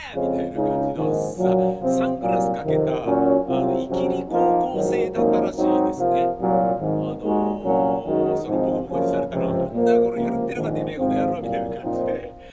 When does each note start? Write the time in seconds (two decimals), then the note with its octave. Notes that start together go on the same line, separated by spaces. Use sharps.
0.13 F2 C#3 G#3 C4
0.54 C#2 C#3 G#3 D#4
0.96 A#1 G#2 D#3
1.38 A#1 A#2 F#3
1.80 C3 F3 C4
2.22 C2 A#2 F#3
2.63 F2 C3 D#3
3.05 A#2 F#3 C#4 F#4
3.46 C2 C3 F#3 C4 F4
3.88 F2 C3 F#3 C#4 F#4
4.30 A#1 A#2 F3 A#3 D#4
4.72 A#1 G#2 D#3 F#3
5.13 G#1 F#2 F3 A#3 D#4
5.55 G#2 F#3 C4 D#4 F#4
5.97 C3 F3 A#3 F4
6.39 C2 A#2 F#3
6.80 G#1 G#2 D#3
7.22 D#2 D#3 G#3 D#4 F#4
7.63 C2 A#2 F#3 A#3 C#4
8.05 F#2 D#3 G#3 D#4 F#4
8.47 G#1 G#2 F3 C4 D#4
8.89 F#2 C#3 F3 A#3 C#4
9.31 C#2 C3 F3
9.72 A#2 F3 A#3
10.14 C#2 C3 F3 A#3
10.56 A#1 G#2 D#3
10.97 G#1 G#2 F3 C4
11.39 C2 A#2 F#3 A#3
11.82 A#2 F3 C4 D#4